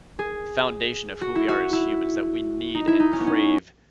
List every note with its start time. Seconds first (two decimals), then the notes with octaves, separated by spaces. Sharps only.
0.19 G#4
1.21 F#4
1.35 E4
1.48 F#4
1.73 E4
2.75 D#4
2.87 E4
3.00 D#4
3.13 C#4
3.20 B3
3.27 C#4